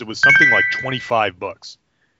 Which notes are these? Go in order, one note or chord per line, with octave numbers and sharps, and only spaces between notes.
G6
C#7
G6
B6